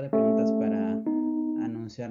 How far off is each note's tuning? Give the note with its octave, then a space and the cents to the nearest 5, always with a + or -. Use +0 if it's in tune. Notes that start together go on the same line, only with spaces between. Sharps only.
A3 +0 C#4 +0 G4 +0
B3 +25 D#4 +0